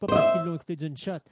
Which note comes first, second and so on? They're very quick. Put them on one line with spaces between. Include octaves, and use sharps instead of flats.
C5 D#5 E5